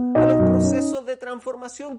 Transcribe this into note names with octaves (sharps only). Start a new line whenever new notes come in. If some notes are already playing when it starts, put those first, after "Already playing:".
Already playing: B3
B2 D#4 D#5
F#2
C#4